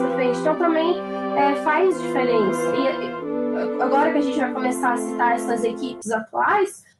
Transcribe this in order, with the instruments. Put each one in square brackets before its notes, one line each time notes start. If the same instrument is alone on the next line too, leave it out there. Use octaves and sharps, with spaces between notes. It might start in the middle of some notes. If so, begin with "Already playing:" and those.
Already playing: [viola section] F3 C4 G4 B4
G3 C4 G4 D5
E3 B3 F4 C5
B3 D4 A4
A3 C4 F4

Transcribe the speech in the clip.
para frente. Então também é, faz diferença. E agora que a gente vai começar a citar essas equipes atuais,